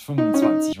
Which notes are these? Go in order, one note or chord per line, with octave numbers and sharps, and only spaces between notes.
D#4
C#4
D#4